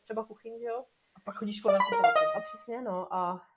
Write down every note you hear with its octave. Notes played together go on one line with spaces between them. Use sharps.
D5
B5
A#4
F5
D#5